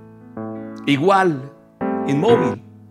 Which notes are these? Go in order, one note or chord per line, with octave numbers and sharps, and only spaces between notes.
A2
G3 A3 C4
B1 C3 E3 B3 F4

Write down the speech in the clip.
Igual, inmóvil,